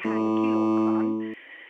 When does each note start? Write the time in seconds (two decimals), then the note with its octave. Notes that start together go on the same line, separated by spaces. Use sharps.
0.05 A2